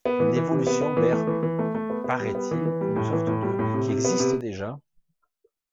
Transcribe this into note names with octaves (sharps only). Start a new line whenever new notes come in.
B3
E3
E3
C3
B3
B3
E3
A3
E3
E3
A3
A3
B3
B3
G3
B3
E3
E3
G3
A2
E3
A2
G3
A2
C3
C3
B3
C3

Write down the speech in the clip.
une évolution vers paraît-il, une sorte de qui existe déjà.